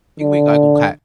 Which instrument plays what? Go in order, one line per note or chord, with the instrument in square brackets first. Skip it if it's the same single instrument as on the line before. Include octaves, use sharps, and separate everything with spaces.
[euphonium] D3